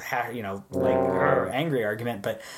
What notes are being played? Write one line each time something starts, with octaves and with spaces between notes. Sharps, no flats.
F#2 C3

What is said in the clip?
you know, like er, angry argument, but